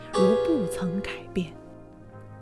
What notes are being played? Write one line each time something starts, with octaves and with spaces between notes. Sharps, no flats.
G4 G#4 B4 C#5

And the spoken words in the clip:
如不曾改变，